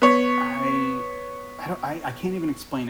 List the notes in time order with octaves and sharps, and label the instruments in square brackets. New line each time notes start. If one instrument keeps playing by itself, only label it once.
[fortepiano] B3 C#5